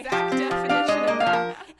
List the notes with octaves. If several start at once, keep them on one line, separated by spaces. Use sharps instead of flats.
F3 G4
C4
F3
D4 F5
G#3 D#5
A#3 D#5
F5
F3
A#4